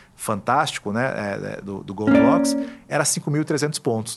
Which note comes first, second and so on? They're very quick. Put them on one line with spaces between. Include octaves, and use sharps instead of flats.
C#4 A#3 D5